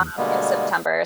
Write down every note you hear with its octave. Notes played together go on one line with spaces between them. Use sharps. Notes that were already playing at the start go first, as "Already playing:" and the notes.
B2 D3 G3 G#3 A#3 B3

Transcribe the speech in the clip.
um, in September.